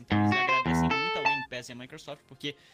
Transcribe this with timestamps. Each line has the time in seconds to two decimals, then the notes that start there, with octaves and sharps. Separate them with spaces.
0.12 G#2
0.32 F#4
0.49 C5
0.66 E2
0.91 A4
1.26 A5